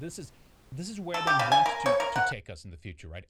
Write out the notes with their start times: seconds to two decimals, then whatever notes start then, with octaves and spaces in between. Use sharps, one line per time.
1.14 A4
1.27 G4
1.39 C#3
1.52 G#5
1.66 A#4
1.86 C#5
2.00 A#4
2.16 F#5